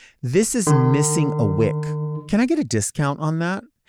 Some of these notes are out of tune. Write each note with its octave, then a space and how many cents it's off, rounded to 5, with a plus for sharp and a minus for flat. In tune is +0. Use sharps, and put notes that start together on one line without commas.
D#3 -45 C6 -35